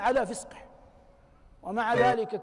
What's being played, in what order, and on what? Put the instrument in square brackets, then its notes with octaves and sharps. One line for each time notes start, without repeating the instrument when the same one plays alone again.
[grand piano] C3 D5 A#6 [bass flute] B4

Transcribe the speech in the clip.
على فسقه. ومع ذلك